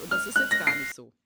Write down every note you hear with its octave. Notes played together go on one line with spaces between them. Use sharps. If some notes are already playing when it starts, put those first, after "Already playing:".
F6
F#6
A#6
C7